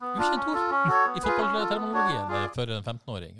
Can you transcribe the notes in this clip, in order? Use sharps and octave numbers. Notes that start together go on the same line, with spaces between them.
B3
D4 F4
C#4
F4 A4
C#4
F#4 A4 C#5
B3
F4 G#4 B4
C#4
F4 A4
B3
D4 F#4 C#5
D4
F4 G#4 D5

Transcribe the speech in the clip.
Ukjent ord i fotballterminologien eh, for en 15-åring.